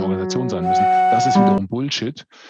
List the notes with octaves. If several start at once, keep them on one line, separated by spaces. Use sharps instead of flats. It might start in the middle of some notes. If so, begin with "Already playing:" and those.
Already playing: F#3
F#5
G3